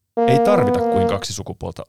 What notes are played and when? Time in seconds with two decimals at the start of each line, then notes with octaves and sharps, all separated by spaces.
0.17 A#3
0.48 B3
0.78 A#3